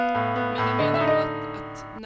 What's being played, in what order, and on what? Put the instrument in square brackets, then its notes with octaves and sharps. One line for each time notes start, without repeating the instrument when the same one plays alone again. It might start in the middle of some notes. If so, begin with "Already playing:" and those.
Already playing: [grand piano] B3 [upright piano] F5
[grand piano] A2
B3
A2
[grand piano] D3 [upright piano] D#5
[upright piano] E5
[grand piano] D#4
[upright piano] D#5